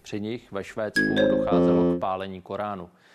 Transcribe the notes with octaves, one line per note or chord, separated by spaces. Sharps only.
G#1 G#6
C5 C#5
F2